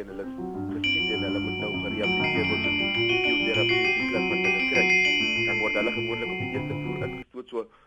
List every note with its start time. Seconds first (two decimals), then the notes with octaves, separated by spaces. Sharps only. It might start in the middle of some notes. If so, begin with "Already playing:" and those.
0.09 G4
0.23 C4
0.38 F#3
0.54 G2
0.69 G2
0.84 C4 D7 F#7
0.99 F#3
1.14 G2
1.28 G2
1.43 F#3
1.60 D#3
1.74 F#2
1.90 A3
2.03 F#3 D7 F#7
2.20 D#3 C7 D#7
2.35 F#2
2.44 D7 F#7
2.49 A3
2.64 D4 D7 F#7
2.79 G3 D7 F#7
2.95 A#2 D7 F#7
3.09 F#4 D#7 G7
3.24 D4 D7 F#7
3.40 G3
3.54 A#2 D7 F#7
3.69 F#4 C7 D#7
3.84 G4 C7 D#7
4.00 C4
4.14 F#3
4.29 F#3
4.44 G4 C7 D#7
4.59 C4 D7 F#7
4.74 F#3 C7 D#7
4.89 F#3 C7 D#7
5.05 D4 D7 F#7
5.20 A3
5.35 A#2
5.50 A4
5.65 D4
5.79 A3
5.95 A#2
6.11 A4
6.25 F#3
6.40 C3
6.55 D2
6.70 D2
6.85 F#3
7.01 C3